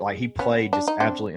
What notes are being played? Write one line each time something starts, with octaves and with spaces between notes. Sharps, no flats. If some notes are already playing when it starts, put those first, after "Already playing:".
Already playing: G#3
B3 C#4
D4
D#4
C4 D4